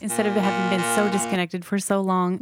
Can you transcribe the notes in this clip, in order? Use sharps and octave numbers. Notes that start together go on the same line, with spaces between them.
A#2
A#2
A#2
A#2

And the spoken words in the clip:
instead of having been so disconnected for so long.